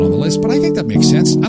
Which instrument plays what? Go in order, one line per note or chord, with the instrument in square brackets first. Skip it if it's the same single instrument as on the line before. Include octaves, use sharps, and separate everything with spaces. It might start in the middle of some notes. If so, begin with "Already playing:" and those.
Already playing: [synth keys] D#3 G3 D4 A4
D3 F#3 A#3 D#4 F#4